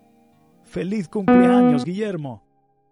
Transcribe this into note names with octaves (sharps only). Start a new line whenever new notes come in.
B3